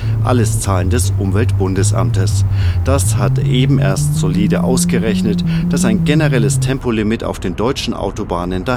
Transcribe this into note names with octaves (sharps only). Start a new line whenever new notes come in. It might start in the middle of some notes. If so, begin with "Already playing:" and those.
Already playing: A2
G2
F2
G2
G#2
A#2
G#2
G2
G2
F2
F2
F2
F#2
A2
A#2
B2
C3
C#3
D3
D#3
F3
E3
F3
F#3
F3
E3
F3
F#3
E3
D3
C#3
C3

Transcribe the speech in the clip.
Alles Zahlen des Umweltbundesamtes. Das hat eben erst solide ausgerechnet, dass ein generelles Tempolimit auf den deutschen Autobahnen da